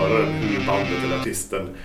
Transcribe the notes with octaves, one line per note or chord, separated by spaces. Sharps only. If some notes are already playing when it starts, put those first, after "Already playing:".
Already playing: D#3
C3
C#3
C3
C#3
C3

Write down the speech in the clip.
höra den, hur bandet eller artisten